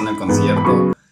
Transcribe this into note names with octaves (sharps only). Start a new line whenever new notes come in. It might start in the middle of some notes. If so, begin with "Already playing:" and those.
Already playing: B5
G#2 E3 B3
B5
C#3 F#3 B3 C#6